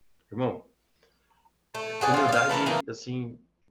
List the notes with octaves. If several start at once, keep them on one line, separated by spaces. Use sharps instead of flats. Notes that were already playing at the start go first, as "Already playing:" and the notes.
A3
F#4 G#4 B4 D5
F3 F4
D5 F5
E3 A3 E4 A#4
E3 A#3 D#4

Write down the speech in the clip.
irmão, humildade, assim,